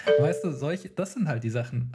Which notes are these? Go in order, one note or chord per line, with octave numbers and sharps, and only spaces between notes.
A4 D5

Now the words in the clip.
Und weißt du, solche, das sind halt die Sachen.